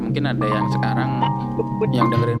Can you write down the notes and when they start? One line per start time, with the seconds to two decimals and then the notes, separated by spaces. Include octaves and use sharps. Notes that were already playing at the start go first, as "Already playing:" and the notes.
Already playing: G3 A#3 D#4
0.09 C3
0.23 A#3
0.38 D#4 D6
0.52 G3 C6
0.61 A#5
0.68 C3 G#5
0.82 A#3 G5
0.97 D#4 G#5
1.12 G3
1.22 C3 A#5
1.42 A#3
1.57 D#4
1.71 G3
1.86 C3
2.01 D#4 C6
2.16 A#2